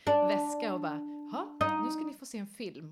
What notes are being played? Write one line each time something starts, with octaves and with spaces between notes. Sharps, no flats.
D4
D#4